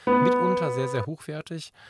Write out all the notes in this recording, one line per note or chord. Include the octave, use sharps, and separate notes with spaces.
B3